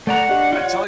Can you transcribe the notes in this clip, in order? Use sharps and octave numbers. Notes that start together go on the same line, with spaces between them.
A3 D5 F#5 A#5
D4 G4 D5 D#5
F4 C#5